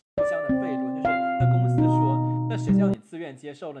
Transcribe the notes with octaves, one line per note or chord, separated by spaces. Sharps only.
D5
C4
F5
B2
D#4
G3